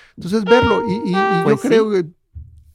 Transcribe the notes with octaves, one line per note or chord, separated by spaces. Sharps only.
A#4
G4